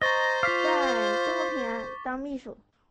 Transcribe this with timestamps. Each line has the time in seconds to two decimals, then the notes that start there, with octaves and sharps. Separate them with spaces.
0.02 C5 D#5 A#5 C#6 A6 G7
0.43 F4 F5 D6 B6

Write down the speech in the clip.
在中国平安当秘书。